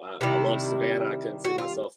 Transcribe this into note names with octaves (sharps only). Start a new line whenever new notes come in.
C3 D#3 G3 E4
F#4
F4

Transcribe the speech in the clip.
I, I, love Savannah. I couldn't see myself